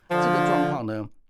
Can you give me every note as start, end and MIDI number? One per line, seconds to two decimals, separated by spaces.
0.11 0.71 50
0.11 0.71 53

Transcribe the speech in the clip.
这个状况呢，